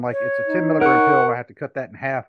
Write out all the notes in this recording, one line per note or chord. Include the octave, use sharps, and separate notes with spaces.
C#5
D#4
A#4 F#5 C#6